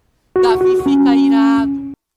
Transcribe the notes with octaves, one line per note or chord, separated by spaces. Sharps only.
F#4
F#4
C#4